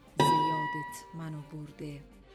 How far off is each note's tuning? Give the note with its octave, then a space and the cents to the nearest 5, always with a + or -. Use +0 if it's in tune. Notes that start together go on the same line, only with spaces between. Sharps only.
B5 -25